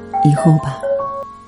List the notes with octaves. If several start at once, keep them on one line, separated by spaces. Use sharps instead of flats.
G5
E5
C#5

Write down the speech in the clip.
以后吧，